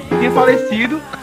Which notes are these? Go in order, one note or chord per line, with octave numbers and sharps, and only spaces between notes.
F2 G#4
C4 A#4
C5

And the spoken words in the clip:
tinha falecido.